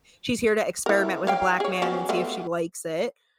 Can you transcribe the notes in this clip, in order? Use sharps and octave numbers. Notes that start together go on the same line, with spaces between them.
E4 A#4
C#5 F5 G5
G#4 C#5
F#3 B3 C#4
A3 B3 F4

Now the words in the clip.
She's here to experiment with a black man and see if she likes it.